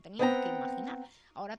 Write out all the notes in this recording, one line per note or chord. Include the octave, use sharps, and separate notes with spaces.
B3 C4 F#5 G5 A5 A#5